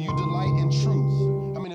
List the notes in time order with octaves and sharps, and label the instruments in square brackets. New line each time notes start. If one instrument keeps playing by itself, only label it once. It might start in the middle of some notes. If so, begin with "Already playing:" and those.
Already playing: [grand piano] D#3
C#2 C6
C#2
G3
G3